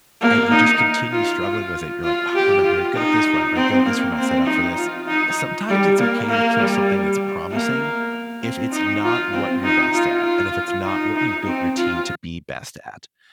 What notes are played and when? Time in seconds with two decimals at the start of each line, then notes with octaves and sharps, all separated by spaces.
0.21 A#3
0.51 D#4
1.12 F4
1.42 F4
2.03 F4
2.34 G4
2.64 F4
2.94 D#4
3.55 C4
3.85 A#3
4.16 C4
4.46 D#4
4.77 F4
5.07 D#4
5.68 G3
5.99 A#3
6.29 A#3
6.59 G3
7.51 A#3
8.42 C4
8.72 D#4
9.03 F4
9.33 C4
9.63 D#4
9.94 F4
10.24 F4
10.85 D#4
11.16 D#4
11.46 C4
11.77 F4